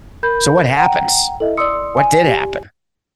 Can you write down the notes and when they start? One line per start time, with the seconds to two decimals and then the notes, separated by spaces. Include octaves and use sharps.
0.23 A#4 B5 G6
0.77 F#5 G5 A#5
1.40 E4 A4 D#5 E5
1.57 D5 C6 D#6 E6 C#7
1.97 G#5
2.27 G4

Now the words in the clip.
So, what happens? What did happen?